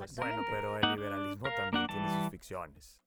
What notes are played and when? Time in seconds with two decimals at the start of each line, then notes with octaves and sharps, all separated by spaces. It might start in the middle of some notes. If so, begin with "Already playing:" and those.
0.22 A#4
0.83 A#3 D#4 F#5
0.98 D4
1.45 A#4 F5
1.73 A#3 D4 F#5
1.89 E3 G3 A5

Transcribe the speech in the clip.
Exactamente. Bueno, pero el liberalismo también tiene sus ficciones.